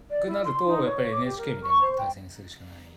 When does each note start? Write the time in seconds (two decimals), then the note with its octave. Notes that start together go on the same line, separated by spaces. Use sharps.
0.10 D5
0.26 E4
0.44 C6
0.66 D#4
0.85 C#5
1.12 D6
1.24 G4
1.38 A#4
1.63 C#6
1.81 C5
1.98 G5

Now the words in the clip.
くなるとやっぱり NHK みたいな体制にするしかない